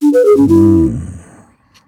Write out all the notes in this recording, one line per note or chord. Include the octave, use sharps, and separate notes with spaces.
D4
B4
G#4
C#4
E4